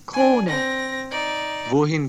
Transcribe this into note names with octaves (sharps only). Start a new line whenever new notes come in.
D4 G#5
C4 A#6
D#4 D5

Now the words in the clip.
Krone. Wohin